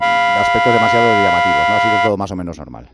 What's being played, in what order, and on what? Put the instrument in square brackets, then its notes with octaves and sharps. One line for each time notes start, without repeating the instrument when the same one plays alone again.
[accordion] F5 B5